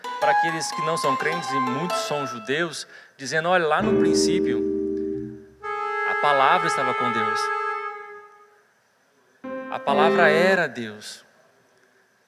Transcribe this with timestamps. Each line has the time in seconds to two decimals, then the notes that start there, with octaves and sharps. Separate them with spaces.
0.04 B4
0.22 G#5
0.49 C#6
0.72 C6
1.04 C5
1.20 G4
1.32 G5
1.48 C6
1.67 A4
1.90 E5
3.80 C#2 B2 A3 D#4 G4
5.63 G#4 A4
9.44 C4
9.88 G#3 C4 G4 E5